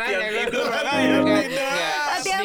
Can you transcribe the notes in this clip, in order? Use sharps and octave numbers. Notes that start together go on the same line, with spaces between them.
G#2 F3 G#3 C4 D#4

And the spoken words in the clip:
nanya gue tidur, latihan